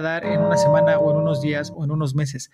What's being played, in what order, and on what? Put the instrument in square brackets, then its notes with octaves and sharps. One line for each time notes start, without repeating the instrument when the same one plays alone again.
[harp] G#2 F3 A#5 [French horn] D5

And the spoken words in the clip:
dar en una semana o en unos días o en unos meses.